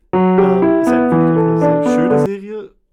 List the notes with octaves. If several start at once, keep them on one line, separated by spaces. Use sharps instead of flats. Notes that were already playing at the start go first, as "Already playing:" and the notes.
F#3
G4
E4
B3
E3
A4
D4
B3
D3